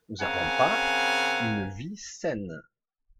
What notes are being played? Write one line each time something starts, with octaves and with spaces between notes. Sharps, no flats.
C#3 C4 A#4 F5 F#5 G#5